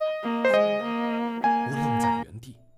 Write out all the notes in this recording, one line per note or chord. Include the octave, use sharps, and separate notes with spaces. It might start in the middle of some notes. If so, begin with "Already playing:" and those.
Already playing: D#5
A#3
C5
G#3 D#5
A#3
A#3 G#5
A#3
A#5